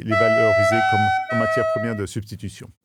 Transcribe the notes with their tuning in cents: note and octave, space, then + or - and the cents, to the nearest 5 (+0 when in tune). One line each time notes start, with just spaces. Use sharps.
E5 +5
F#5 +45
E5 -40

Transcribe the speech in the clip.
les valoriser comme, comme matière première de substitution.